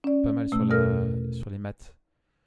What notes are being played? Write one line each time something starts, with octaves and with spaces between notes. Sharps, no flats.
C#4 D5
B2 A3 E6
E2 B2 A4 A#4 F6 A#6